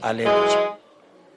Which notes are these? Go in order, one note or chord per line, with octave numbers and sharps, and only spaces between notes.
E3 F#3 G#3